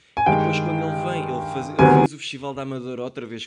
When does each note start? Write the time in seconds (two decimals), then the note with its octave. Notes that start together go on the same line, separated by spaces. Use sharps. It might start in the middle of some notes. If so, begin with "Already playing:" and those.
0.17 G#5
0.26 G2 D#3 G#3 G5
1.79 D2 C3 D#3 F#3 B3 G#5